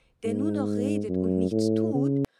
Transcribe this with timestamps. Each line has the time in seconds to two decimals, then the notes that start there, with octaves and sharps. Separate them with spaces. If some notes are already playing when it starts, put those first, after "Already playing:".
0.25 G#2
1.09 F#2
1.51 A2
1.94 C#3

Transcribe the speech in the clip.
der nur noch redet und nichts tut